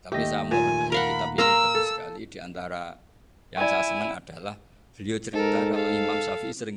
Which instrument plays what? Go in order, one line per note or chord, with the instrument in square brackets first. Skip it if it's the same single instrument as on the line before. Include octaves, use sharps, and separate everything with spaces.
[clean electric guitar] D#2 A3 [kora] G4 D#5
[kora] A#2 [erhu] G#5
[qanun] A#4 F5 F#5 [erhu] B5
[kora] A#4 [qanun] F5 A#5 C6 [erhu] E6
[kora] A4
[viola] E4 [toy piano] D5 G5 [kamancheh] G#5
[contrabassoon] G#2 [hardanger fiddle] A4 A#4
[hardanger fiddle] A4 F5